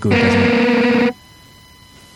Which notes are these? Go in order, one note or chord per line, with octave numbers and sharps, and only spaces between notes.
A#3 B3